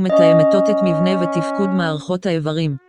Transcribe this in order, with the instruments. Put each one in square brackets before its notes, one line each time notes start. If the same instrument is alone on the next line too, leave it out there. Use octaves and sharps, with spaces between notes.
[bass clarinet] C#4 [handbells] D#5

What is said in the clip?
מתאמתות את מבנה ותפקוד מערכות האיברים.